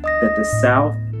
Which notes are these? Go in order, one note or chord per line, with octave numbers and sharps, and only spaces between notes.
D#5 D#6 A#6